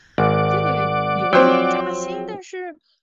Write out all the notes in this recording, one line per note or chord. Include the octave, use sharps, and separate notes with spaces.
G#1 D5 F#5 D6
F3 F#3 C4 C5 G5